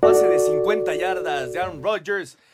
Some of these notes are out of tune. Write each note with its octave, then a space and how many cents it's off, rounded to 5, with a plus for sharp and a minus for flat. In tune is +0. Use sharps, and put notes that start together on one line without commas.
F#4 +0 A4 -5 D5 +0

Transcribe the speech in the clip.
Pase de 50 yardas de Aaron Rodgers